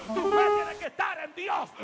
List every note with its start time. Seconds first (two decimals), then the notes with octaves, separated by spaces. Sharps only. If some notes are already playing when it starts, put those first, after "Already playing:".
0.09 A3
0.16 D4
0.24 G4
0.32 G#4